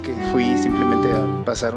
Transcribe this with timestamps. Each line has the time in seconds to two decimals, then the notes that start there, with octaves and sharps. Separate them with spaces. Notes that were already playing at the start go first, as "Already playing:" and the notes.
Already playing: E4
0.16 G3 F#4
0.43 D4
0.72 F#4 G4
1.00 C3
1.28 F#3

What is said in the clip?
que fui simplemente a pasar